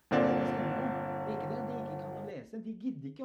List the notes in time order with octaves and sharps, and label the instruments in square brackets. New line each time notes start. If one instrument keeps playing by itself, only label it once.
[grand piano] G1 A#2 D3 C4 D5